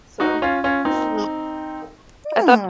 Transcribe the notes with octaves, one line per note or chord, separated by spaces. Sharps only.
D#4 F#4
C#4 F4
C#4 F4
C4 D#4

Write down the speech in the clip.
So I don't know. I thought Hmm.